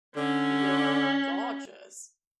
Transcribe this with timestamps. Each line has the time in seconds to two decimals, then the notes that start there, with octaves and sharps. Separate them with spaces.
0.16 D3 C#4